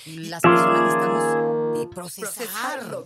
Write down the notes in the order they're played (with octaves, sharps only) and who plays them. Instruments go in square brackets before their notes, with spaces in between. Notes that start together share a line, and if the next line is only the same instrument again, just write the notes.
[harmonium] D#3 A#3 [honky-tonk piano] F3 [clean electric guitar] C#4 F4 [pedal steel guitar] G#4 D5 E5